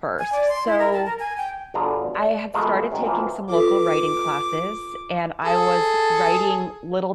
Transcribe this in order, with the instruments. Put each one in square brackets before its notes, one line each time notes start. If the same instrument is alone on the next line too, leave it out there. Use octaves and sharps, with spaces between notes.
[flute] G#5
D5
C6
E4
A#4
A5
A#4
G#5
G5
[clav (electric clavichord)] G1 B2 D3 F4 G#4 A#5
D5
B2 E3 F3 G#3 A3 A#4
F#2 D#3 G#3 C#4
B2 E3 F3 A#3 C4
[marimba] F4 A4 B4 [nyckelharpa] D6
[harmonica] G#4 A4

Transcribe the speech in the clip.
first. So I had started taking some local writing classes and I was writing little